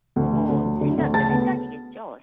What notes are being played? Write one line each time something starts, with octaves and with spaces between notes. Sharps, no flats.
D2
D3
D2
F#3
D3
D2
C#3 A5 A6
B3